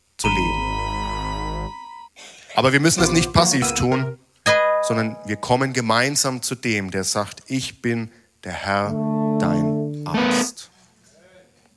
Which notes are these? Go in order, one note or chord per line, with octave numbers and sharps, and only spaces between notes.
G#1 A#5 B5 D#7 G7
A#1 C3 B3 F4 C5 D6
F3 F#3 A#3 F#4
C#2 A#3 B3 E6 D#7
C3 A#4
G#4 B4 D#5 G#5
D3 A3
A3 B3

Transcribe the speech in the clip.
zu leben. Aber wir müssen es nicht passiv tun, sondern wir kommen gemeinsam zu dem, der sagt, ich bin der Herr, dein Arzt.